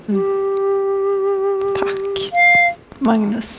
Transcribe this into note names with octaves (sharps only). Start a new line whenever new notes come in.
G4
F5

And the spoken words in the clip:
Mm. Magnus?